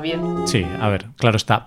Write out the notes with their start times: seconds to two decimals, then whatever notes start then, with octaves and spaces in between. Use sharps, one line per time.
0.09 F3 E4
0.22 G#4
0.35 F#2 G#4
0.62 F#2 G4